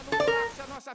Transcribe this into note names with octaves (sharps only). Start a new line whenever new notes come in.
A4
D5
A#4